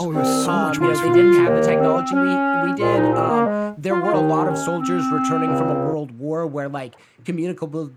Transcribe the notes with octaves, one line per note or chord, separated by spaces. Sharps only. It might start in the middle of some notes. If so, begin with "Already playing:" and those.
C2 C3 D#3 C4
C#4
F4
F4
D#2 D#3 A#3
C4
C#4
C2 A#2 F4
D#4
C4
A#3
G#3
F4
F4
D#2 D#3 D#4
C#4
C4
C#2 C#3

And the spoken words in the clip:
Oh, it was so much You know, worse they didn't have the technology we we did. Um, there were a lot of soldiers returning from a world war where like communicable